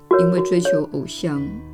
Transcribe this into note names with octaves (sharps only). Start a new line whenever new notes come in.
F#4 A#4 C#5
F#4
C#5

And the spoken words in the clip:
因为追求偶像，